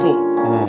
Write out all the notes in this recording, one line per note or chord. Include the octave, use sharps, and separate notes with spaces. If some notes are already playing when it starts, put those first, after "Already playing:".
Already playing: D3 G3 A#3 C#4 F4
D3 G3 A#3 C#4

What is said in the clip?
そう。うん。